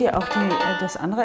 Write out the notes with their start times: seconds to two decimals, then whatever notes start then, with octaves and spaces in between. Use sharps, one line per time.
0.21 B3
0.31 D4
0.40 F3
0.50 D#4
0.60 D4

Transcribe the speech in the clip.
ihr auch die, äh, das andere